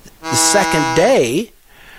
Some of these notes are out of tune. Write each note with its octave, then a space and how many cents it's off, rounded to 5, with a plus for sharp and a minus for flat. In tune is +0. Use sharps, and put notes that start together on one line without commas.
E3 -25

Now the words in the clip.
the second day,